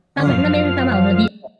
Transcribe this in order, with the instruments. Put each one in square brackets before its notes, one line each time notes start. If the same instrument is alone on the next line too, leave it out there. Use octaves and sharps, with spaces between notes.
[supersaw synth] F#2 F3 F5 F6